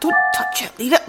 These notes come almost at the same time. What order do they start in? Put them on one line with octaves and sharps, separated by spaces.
G#5 F5 A6 D6 F#5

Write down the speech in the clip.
Don't touch it! Leave it!